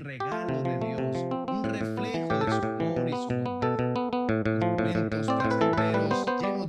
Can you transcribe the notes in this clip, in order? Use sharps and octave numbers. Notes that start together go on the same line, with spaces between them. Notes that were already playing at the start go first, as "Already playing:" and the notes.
G4
A3 F4
C3
F3
A3
C3
F3
C4
C4
A2
A2
B3
E3
A2 G4
A4
A2 G4
A2
E3
B2
B3
B2
B3
B2 A4
B2
B3
B3
A2
A2
F3
A2
A2
A2
C4 D5
A2 C5
B4
E3 A4
B4
A2 A4
G3 B4
B3 C5
B3 C5
G3 D5